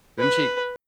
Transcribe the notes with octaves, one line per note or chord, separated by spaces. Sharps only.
B4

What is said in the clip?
فهمتي؟